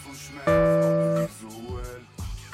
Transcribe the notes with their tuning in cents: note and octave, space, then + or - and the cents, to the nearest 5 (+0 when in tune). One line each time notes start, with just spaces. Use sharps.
E3 +0 D5 +5